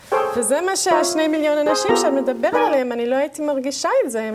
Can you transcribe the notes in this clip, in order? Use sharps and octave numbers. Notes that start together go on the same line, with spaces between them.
G#4 A4 C5 C#5 G5
F4 C#5 E5
G#4 C5
B3 F4 G4 A4 A#5
D#4 A#4 D5 G#5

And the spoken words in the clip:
וזה מה שהשני מיליון אנשים שאת מדברת עליהם, אני לא הייתי מרגישה את זה אם